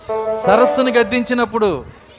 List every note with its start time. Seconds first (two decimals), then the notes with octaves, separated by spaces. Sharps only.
0.09 A3
0.27 A3
0.44 B3
0.57 D4